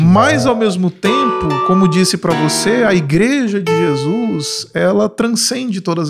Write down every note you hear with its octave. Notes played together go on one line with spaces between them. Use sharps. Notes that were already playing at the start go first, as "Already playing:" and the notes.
A4 C5 D#5 E5 F#5
F#3 A4 B4 D5 B5
D5 A5 A#5
D#3 A#3 E4 F#4 G4 E5
A4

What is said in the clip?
Mas ao mesmo tempo, como disse para você, a igreja de Jesus, ela transcende todas